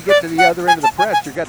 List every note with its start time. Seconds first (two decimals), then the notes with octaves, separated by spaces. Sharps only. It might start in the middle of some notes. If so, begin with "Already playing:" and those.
0.09 D5
0.38 F#5
0.68 G#5
0.83 A5
0.98 G#5
1.13 G#5